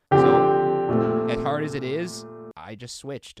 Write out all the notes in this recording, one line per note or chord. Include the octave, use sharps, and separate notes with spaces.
D3 F3 C4 G4
A#2 A3 C4